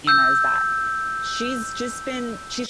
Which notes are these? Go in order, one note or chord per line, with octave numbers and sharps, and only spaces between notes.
E6 G6